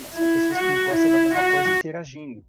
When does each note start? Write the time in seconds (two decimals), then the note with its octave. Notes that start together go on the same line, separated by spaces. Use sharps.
0.14 E4
0.54 F#4
0.94 E4
1.34 F#4